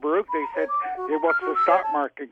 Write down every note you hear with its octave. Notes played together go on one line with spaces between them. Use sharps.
B5
A#5
C#5
D6
F#5
F#4
A#5
F6
F#4
E6
C#5
A5